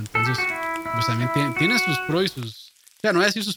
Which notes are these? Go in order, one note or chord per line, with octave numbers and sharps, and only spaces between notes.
A4
G4
F#4
E4
E4
E4
F#4